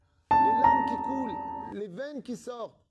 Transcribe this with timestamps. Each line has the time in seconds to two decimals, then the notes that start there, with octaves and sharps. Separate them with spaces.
0.31 A5
0.64 A#5